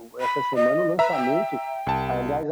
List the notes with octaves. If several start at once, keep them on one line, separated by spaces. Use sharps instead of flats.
B5
D#5
B4 E5 A#5
G5
C2 A5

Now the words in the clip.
essa semana o lançamento aliás,